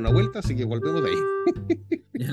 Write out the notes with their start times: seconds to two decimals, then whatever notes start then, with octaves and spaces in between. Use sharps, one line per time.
0.07 A#2 G4
0.44 A2
0.82 G4
1.56 G2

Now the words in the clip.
una vuelta, así que volvemos de ahí.